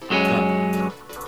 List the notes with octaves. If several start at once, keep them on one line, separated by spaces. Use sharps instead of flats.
F#2 F#3 G#3 B3 C#4